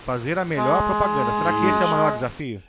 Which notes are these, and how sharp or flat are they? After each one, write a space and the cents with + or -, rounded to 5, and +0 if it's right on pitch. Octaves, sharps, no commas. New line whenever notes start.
G#3 +20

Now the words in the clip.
Fazer a melhor propaganda. Será isso. que esse é o maior desafio?